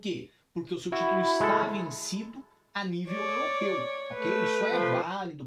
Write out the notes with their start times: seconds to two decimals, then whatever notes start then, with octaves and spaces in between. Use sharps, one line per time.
0.92 E4 F#4 B5
1.40 G#3 A4
3.10 C#5 D5
4.14 A3 B4
4.71 F3